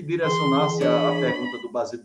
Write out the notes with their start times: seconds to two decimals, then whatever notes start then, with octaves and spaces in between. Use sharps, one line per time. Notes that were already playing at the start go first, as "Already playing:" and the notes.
0.24 E3 G#4 C6
0.81 D4 C#5 D#5 B5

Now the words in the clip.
direcionasse a, a pergunta do Basílio